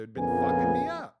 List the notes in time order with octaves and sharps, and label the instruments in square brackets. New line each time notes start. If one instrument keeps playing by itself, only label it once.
[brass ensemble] A#1 F2 C#3 A#3 B3 G#5